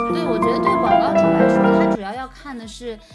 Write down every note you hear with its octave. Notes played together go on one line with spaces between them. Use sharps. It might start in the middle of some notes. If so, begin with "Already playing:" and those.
Already playing: A#3 D6
F3
E4
A#3 C6
F3
C6
E4
G5
E4 F5
G3
E5
E3
A#3 C5
G3
A#4
E4